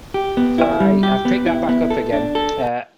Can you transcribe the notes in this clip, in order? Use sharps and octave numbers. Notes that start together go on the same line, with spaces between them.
G4
B3
E4
G3
G4
B3
E4
B3
A4
D4
A4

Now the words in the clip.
So I have picked that back up again, uh,